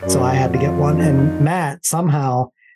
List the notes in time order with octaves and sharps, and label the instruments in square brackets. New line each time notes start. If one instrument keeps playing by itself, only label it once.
[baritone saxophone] F#2 [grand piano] D5
[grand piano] F#4
[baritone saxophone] F2
[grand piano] F4
D4
D#4
D#4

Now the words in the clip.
So I had to get one. And Matt somehow